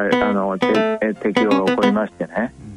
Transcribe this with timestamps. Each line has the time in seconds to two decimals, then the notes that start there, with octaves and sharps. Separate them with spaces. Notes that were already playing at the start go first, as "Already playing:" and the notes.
0.12 B3
0.62 B3
0.75 A3
1.37 B3
1.51 C#4
1.67 B3
1.83 B3